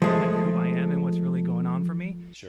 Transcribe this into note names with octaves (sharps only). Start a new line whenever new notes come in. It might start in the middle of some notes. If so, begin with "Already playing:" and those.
F3 G#3 A3